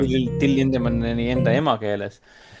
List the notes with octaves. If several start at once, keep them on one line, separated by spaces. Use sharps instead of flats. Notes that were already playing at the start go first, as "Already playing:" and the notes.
Already playing: C#2 C#3 F3
D#2 C#3 F3 A#4
C2 C3 D#3 C5
C#3 F3 C5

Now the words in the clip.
Till, Till Lindemanni enda emakeeles.